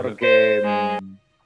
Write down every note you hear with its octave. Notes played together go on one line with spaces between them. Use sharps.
C5
G#3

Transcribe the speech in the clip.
Porque, mm,